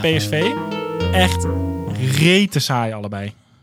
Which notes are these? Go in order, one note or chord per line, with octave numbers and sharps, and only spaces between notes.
G#2
A#4
E3
A4
F2 A#4
C#3 E3
G#2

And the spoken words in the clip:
PSV. Echt rete saai allebei.